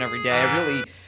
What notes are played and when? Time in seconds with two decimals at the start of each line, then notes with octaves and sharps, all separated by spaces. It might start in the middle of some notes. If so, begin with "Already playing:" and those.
Already playing: G#4
0.27 G#2 E3 B4